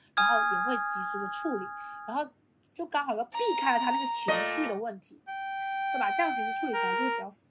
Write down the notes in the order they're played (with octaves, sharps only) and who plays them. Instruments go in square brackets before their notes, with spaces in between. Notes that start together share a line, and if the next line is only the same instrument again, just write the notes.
[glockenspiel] G#5 D#6 F6 G#6
[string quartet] A#5
[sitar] A#2 A3 D#5
[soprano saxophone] G5
[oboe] A#4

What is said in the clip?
然后也会及时的处理，然后就刚好要避开了他那个情绪的问题，对吧？这样其实处理起来就会比较